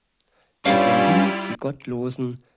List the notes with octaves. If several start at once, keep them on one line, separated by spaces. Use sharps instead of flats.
G2 G3 C#4 E4 F4 F5